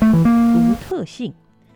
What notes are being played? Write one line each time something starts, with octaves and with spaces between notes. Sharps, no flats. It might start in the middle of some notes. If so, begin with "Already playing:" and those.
A3
E3
A#3